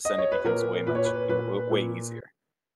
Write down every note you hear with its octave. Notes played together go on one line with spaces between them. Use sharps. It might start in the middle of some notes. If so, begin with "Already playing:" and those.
D#5
C#5
B4
A#2 A#4
A#2 B4
C#5
B4
A#2 B4
A#2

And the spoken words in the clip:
sudden it becomes way much way easier